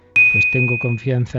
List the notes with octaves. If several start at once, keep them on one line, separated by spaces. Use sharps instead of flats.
D#7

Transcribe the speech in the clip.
pues tengo confianza